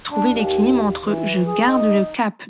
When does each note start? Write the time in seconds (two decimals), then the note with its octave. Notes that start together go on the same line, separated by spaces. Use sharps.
0.10 D4
0.29 D#2
1.04 E3
1.46 G#4
1.67 D#4